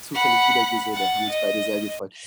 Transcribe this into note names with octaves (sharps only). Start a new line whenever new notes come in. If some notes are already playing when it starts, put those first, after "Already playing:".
F#5 B5
F#5 A6
D#5